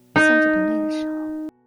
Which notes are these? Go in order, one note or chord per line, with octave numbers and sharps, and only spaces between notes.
D#4